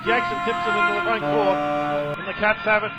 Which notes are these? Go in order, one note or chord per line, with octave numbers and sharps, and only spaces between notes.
F4
D3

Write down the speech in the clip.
Jackson tips it into the front court. And the Caps have it.